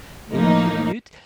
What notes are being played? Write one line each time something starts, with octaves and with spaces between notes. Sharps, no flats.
A2 F3 A#3 D#4